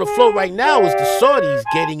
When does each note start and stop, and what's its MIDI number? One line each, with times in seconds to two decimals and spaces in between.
0.01 0.41 68
0.64 1.18 67
0.64 1.18 74
0.64 1.18 77
0.64 1.18 88
1.21 1.61 73
1.66 1.87 80
1.66 1.87 81
1.66 1.87 84